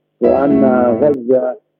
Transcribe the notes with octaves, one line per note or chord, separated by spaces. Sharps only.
F#3 E4 E5
A3
A2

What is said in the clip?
وأن غزة